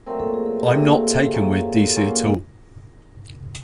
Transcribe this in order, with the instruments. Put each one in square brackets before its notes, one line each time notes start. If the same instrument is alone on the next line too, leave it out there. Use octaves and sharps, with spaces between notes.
[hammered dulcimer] A#2 F#3 A3 C4 [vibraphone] A#4
[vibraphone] A4
G#4
A4
G4
[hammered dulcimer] A#2 F#3 A3 C4 [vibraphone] G#4
[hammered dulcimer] F#3 A#3 C#4 F4
F#3 A#3 C#4 F4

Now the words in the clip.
I'm not taken with DC at all.